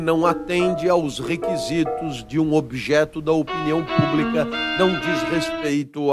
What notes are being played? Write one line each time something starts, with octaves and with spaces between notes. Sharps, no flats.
D4 D#4 A#4 B4
D#5 E5 B5 D6 E6
F4 G#4
C#4 G#4 A#4 D5 E5 A#5
A#4 B4 D#5 F5 F#5 D6
F#4
E4 F#4
A#3
D#4 F5
D#4 E4
E4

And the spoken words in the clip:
não atende aos requisitos de um objeto da opinião pública, não diz respeito